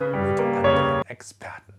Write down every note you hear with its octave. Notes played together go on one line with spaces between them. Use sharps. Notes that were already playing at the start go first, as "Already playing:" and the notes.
Already playing: C#3 B4
G3
A#3
C#3 C#5